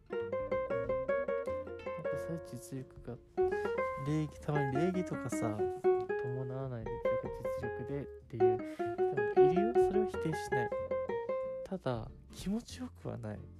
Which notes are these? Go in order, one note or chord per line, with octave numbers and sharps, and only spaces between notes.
A#4
C5
C5
A#4 C#5
C5
A#4 C#5
A#4 C#5
C5
A#4
C5
A#4 C#5
F#4
G#4
A#4
C5
G#4
F4
D#4
C#4
D#4
F#4
F#4
G#4
A#4
C5
A#4
C5
G#4
F#4
D#4
F4
F#4
G#4
F#4
F4
F#4
F#4
A#4
G#4
G#4
C5
C5
A#4
C5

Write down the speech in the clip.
さいう実力が礼儀たまに礼儀とかさ伴わないでだから実力でっていう人もいるよ。それは否定しない。ただ気持ちよくはない。